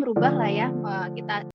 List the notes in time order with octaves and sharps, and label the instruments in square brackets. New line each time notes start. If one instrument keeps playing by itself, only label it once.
[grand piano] D3 F3 A3 D5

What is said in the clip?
berubah lah ya uh, kita